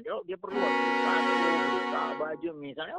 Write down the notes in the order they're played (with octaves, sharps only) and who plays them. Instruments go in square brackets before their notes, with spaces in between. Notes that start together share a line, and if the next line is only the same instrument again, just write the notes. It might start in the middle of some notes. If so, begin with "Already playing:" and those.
[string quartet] B3 C#4 F#4 A#4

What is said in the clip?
Dia, dia perlu harus beli sepatu, beli baju misalnya.